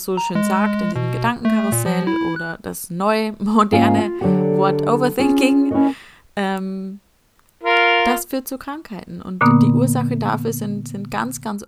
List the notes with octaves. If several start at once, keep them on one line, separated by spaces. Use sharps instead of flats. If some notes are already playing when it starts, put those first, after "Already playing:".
A#5
G#3
B2
A3
A#2
F3
E4
F#6
G#2 A#3 C#4 F4 F5 G#5
F4
D3 F#3 F#4 G4 F#5
C#4 F4 G#4
C#4 E4 A#4 B4 C#5 D#5
F4 A#4
A#2 D3 A#3 B3 D#6